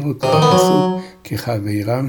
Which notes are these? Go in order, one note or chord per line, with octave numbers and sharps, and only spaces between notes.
C3
D#3
B3
F#3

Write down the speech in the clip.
אותו הפסוק כחברם